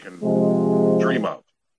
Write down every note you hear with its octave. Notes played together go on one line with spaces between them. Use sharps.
C3 F3 G#3